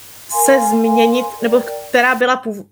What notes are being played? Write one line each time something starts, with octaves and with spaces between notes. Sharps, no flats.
A#4 F5 G#5 C6
A#4 F5 G#5 C6
A#4 D5 G5